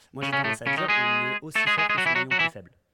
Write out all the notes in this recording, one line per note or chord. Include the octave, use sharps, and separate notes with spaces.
C#3 C#4
C#3 C#4
A2 A3
C#3 C#4
D#3 D#4
G#3 G#4
A3 A4
G#3 G#4
G#3 G#4
G#3 G#4
F#3 F#4
E3 E4
F#3 F#4
F#3 F#4
E3 E4